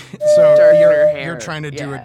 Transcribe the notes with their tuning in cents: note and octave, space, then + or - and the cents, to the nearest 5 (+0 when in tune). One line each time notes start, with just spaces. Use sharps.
D5 +40